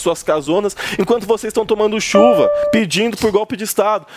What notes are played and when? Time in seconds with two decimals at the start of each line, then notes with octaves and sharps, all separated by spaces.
2.15 D5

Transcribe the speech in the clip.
suas casonas, enquanto vocês estão tomando chuva, pedindo por golpe de Estado.